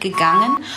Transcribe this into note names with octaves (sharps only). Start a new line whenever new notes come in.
C#6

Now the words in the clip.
gegangen